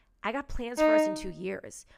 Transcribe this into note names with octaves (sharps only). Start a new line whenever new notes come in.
D#4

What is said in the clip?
I got plans for us in 2 years.